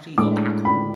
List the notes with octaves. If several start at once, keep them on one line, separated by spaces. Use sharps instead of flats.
A2 G#3 D4 D6
B5